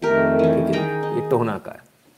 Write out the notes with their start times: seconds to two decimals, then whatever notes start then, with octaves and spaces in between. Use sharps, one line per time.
0.02 F2 D#3 A3 G4 A#4
0.39 E3 C#4
0.73 D#3 G#4 G5 A#5
1.03 D#4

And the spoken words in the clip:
ठीक है ना? ये टोहना का है।